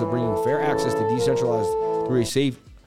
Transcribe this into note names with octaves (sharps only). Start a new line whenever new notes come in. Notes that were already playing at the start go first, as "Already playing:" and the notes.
Already playing: A2 E3
A4
C#3 E3
A#2 F3 A#4
A4
A2 E3